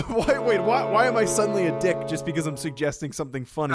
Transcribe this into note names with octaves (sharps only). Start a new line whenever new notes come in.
C#3 A3 E4 F4 A#4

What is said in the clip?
why wait. Why? Why am I suddenly a dick just because I'm suggesting something funny?